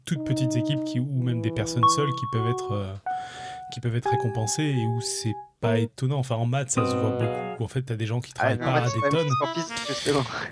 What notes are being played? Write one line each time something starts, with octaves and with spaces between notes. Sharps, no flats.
D#4
E3
C#6
F#4
F#5
G4 G#5
A#3 A#4
B2 C4 D#6
F#3 G#4 F5
E3
A3
C#5
C#6
B4
D#6
E4
E4
A#3
D5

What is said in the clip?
toutes petites équipes qui, ou même des personnes seules qui peuvent être, euh, qui peuvent être récompensées et où c'est pas étonnant. Enfin, en maths, ça se voit beaucoup. En fait, tu as des gens qui ah, travaillent pas à des tonnes. En physique, justement.